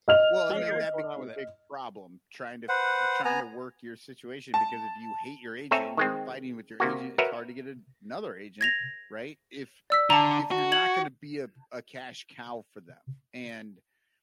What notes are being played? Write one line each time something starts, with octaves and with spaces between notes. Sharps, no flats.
D#5 F6 F7
B4 C5 F#5
B3 G#5 A#5
A5
C4 A4 C#5 E5 G#5 A#5
D#3 G#3 C4
C3 A#3 F#4
F#4 A#4 B4 C#5 E5
G#6 A#6 F7
D5 E6 B6
D3 A5 A#5
F#4
G#6 F#7